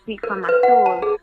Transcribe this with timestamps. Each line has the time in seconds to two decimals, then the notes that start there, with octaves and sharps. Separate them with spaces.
0.23 A#4
0.49 B4
0.63 F#5
0.86 A5
1.02 G#4